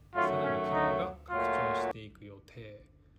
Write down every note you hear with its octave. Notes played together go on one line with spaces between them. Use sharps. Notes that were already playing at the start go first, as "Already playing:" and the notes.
F#2 D#3 F#3 A3 F4
C#4
D#4
A#2 F#3 A3 F4